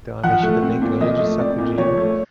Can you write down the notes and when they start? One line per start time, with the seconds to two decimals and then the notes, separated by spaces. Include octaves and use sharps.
0.23 F3 F#5
0.43 A3
0.62 C4
0.82 A#2
1.01 F3 D#5
1.20 A3
1.39 C4 D5
1.58 A#2
1.78 F3 C#5
1.97 A3